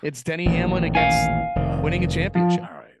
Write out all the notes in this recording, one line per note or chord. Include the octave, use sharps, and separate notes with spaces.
D#1 A1 D#2
F5 G#5
F1 D#3
F3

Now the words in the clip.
It's Denny Hamlin against Oh, winning a championship. All right.